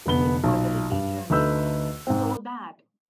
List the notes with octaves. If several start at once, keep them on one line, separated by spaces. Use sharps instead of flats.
F1 D3 B3 G7
B1 A#2
G2
D2 A3 D#4 B4 E6 G6
G#2 C4